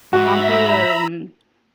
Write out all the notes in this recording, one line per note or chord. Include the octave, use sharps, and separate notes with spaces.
G#2 F#4 E5 A#5 B5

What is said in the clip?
un peu